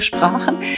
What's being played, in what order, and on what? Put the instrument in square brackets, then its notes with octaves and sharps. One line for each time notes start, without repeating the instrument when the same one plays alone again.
[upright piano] F#3 A#3 [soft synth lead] C#4